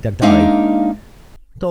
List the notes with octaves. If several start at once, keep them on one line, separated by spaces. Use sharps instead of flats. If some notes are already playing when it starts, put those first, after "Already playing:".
G#3 A#3 D4 D#4 E5 F5